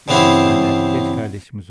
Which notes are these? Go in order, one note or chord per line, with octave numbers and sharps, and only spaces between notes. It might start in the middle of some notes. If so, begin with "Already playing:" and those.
G2 C#3 E3 B3 C4 E4